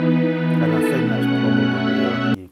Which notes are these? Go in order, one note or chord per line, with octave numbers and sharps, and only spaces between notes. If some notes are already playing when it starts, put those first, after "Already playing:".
Already playing: E3 B3 D#4 B4
B4
A4 A5
B2 A3 C#4 F#5 F#6
E5 E6